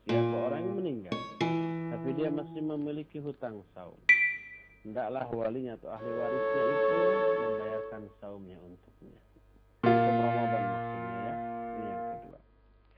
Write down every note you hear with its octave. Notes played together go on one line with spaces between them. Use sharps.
A#2
C#5
E3
B6 D7
A4 C#5
A#2 F4